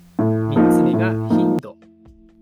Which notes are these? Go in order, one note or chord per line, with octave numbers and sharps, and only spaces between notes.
A2
F3 A#3 D#4
A2
F3 A#3 D#4